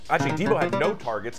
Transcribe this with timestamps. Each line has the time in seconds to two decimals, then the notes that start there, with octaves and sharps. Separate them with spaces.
0.20 C#3
0.29 D#3
0.46 C#3
0.61 F3
0.73 G3
0.84 G#3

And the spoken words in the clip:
actually, Deebo had no targets.